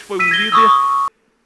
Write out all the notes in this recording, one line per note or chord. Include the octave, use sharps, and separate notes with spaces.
E6 B6 D#7
G#6 A#6 G7
C#6 D#6 E6